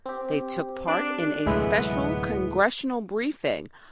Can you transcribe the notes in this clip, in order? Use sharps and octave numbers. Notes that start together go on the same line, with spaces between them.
C4 G4
D4
D2 A2 C3 F#3 G#3 B3 E4